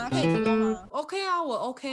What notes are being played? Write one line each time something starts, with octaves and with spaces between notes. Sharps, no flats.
C3
E3
A3
A3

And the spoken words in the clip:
是是可以提供吗？OK 啊，我 OK。